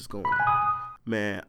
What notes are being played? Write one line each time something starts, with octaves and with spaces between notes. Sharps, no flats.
B5
F#6
G#5
D#6